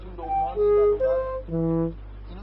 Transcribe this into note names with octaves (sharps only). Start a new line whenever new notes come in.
G5
G#4
C5
E3